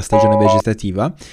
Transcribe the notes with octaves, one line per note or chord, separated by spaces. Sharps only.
C#5 G#5 B5
C#5 E5 B5